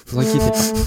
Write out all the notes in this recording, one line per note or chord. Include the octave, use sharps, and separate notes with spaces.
A3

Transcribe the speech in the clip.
vous inquiétez pas.